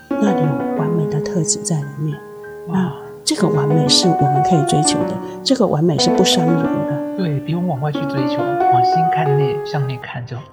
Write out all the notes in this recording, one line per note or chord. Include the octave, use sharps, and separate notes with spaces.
C#4
B3
C#4
B3
G#3
G#3
G#3
B3
D4
F#4
F#4
F#4
F4
F#4
D4
F#3
B3
A3
B3
B3
C#4
D4
C#4
D4
F4
F#4
F#4
G#4